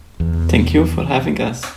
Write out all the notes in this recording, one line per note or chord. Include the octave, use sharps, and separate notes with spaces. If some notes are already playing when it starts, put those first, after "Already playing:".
E2